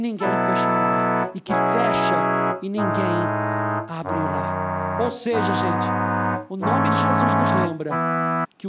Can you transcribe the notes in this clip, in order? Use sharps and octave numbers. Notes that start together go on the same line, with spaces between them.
B2 F#3 B3 E4 A4
B2 F#3 C#4 E4 G#4
A2 G#3 D#4
F#2 D#3 F#3
G#2 F#3 B3 D#4
G#2 E3 A3 C#4
E3 B3 E4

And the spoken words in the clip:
ninguém fechará, e que fecha e ninguém abrirá. Ou seja, gente, o nome de Jesus nos lembra que